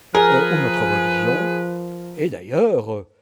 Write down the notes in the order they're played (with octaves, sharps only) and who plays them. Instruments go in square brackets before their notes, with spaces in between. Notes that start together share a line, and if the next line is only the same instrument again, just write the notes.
[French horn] F3 [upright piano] G#4 [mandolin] A#4 [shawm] B4